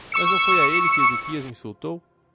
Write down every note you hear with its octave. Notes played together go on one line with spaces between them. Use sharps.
C#6 E6 C#7